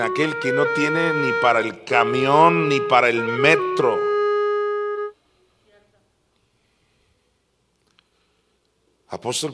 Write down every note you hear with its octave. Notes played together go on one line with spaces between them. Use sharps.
F#4
A#4
B4
A#4
G#4
A#4
A#4
G#4
G#4
F#4
G#4
G#4